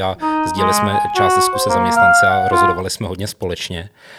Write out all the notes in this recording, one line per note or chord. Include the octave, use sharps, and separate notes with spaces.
D#4
G#3
G#5
F#4
C5
A#3
F5
F#5
F4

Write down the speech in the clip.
a sdíleli jsme část zisku se zaměstnanci a rozhodovali jsme hodně společně.